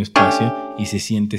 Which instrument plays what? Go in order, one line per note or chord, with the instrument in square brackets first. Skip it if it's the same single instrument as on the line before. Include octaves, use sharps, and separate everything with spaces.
[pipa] A3 C#4 D4 G4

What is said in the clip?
espacio y se siente